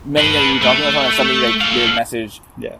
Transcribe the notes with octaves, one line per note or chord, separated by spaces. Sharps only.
D4 B4
A3
A4 F5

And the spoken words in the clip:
many times you're talking about someone and suddenly like they'll message Yeah.